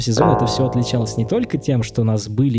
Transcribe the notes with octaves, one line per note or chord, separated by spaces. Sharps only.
A1 G#2